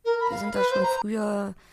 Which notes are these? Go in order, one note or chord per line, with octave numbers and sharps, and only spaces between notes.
A#4
B5
F5
B4
C5
A#5